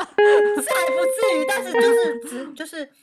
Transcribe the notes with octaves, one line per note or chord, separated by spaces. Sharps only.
G#4
C5
C5
A#4